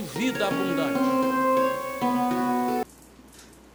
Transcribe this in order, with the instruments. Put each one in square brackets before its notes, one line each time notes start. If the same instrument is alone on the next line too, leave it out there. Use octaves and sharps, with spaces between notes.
[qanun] A#4
C#5
C#4
C4
C5
C#5
B3
F#4
A4